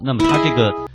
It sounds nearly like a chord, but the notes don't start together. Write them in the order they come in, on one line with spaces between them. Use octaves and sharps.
E4 E5 D#5 G#4